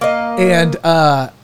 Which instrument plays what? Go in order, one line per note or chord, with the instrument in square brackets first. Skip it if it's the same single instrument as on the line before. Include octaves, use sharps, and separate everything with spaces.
[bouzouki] A#3 D#5